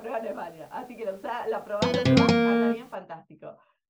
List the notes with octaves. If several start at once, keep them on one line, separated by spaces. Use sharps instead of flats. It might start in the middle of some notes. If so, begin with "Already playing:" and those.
B3
B3
C3
A#3
A#3